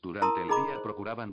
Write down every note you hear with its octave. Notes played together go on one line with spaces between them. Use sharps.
E4 A#4 A5 A#5 C6 D#6
D#4 G#4 D#5 A#5 B5 D6
C5